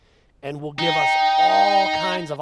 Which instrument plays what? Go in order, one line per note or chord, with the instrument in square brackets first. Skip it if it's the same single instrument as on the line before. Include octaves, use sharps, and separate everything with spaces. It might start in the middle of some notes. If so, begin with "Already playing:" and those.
[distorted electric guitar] D#4 [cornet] G5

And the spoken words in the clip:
and will give us all kinds of